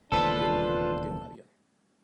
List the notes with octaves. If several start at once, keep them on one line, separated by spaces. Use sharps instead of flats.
E1 D#2 C#3 D4 F4 A4 B4 C5